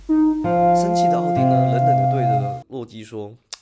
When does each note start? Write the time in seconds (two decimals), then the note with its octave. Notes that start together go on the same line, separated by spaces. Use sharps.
0.09 D#4
0.44 F3 F5
1.36 C3